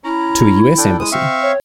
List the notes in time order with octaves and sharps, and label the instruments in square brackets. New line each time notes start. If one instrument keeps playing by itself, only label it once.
[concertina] C#4 A#5 [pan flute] E4
[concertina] D4 A4 G5
[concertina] G#3 [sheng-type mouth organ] D#6
[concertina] C4 [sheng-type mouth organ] E5 F5 C#6
[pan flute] C#5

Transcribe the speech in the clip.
to a US embassy